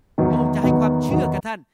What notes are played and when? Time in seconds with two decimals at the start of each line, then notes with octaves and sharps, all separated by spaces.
0.18 E2 D#3 F#3 B3
0.63 E2 D#3 F#3 B3
1.09 E2 D#3 F#3 B3